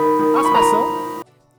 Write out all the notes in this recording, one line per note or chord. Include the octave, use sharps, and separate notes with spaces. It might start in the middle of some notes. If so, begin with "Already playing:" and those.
Already playing: D#3 B5
D#3
C#6
B5
D#3 A#5